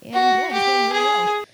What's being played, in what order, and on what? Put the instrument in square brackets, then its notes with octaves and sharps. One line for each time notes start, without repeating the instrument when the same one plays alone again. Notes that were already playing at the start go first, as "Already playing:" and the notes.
[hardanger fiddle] F#4
G4
G#4